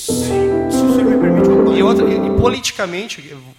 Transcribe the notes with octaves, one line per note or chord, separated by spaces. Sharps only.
E2 B2 A4
G4
E4
C4
B3
A3
F3
F2 E3 G3
A3
G3
A3
G3